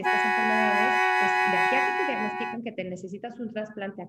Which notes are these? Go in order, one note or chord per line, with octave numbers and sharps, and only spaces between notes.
F#4 G#5 B5